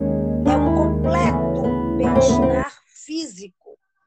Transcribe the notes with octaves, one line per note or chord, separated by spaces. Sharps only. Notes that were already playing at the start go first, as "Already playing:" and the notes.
Already playing: D#2 D#3 G#3 C#4
D#2 D#3 G#3 D4
E4
C4
D2 C#3 E3 B3
B3
D2 C#3 E3 B3
C4
B3
C4